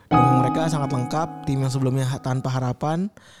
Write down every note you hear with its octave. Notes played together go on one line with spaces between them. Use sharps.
D#3 C4 C#4 F#5 G#5 D#6